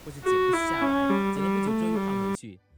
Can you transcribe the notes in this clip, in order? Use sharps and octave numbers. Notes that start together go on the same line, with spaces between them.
F#4
E4
C#4
G3
G3
A3
G3